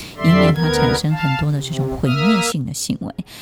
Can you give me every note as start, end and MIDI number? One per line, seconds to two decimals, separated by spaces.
0.17 0.49 41
0.17 0.49 50
0.17 0.49 55
0.17 0.49 74
0.17 0.49 76
0.17 0.49 84
0.55 0.96 38
0.55 0.96 59
0.55 0.96 70
0.55 0.96 92
1.11 1.40 77
1.11 1.40 81
1.54 1.94 48
2.06 2.49 58
2.06 2.49 76
2.06 2.49 87
2.06 2.49 89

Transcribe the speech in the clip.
以它产生很多的这种毁灭性的行为。